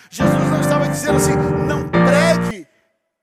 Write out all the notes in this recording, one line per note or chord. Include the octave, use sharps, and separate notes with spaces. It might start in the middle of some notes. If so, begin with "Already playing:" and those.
G1 G2 F3 C4 D5
D5
D5
F1 D#2 D3 G3 A#3
A#1 A#2 F3 A#3 D5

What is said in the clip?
Jesus não estava dizendo assim: não pregue